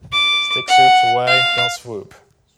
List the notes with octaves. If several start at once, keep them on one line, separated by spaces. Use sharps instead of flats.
D6
F#5
F5